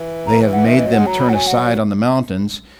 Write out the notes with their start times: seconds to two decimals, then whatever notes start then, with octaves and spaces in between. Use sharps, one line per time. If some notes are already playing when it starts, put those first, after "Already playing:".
Already playing: E3
0.27 A#5
0.53 F#5
0.66 D#3 E5
0.77 E3 D#5
0.86 F#3
0.93 G#3 F#5
1.06 F#3 A#5
1.20 B5
1.29 F#5
1.34 G#5
1.47 F#5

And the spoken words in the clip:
They have made them turn aside on the mountains.